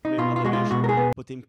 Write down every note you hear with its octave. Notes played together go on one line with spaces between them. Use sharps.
D#4
B2 F4
F4
G#3 F#4
F4
B2 F#4
A#4
G#4
B3